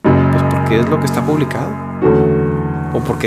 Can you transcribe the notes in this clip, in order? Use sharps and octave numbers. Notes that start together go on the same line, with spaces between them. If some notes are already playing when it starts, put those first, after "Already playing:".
F#1 F#2 C#3 G#3
E2 D3 A3 C#4 F#4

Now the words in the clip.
pues porque es lo que está publicado o porque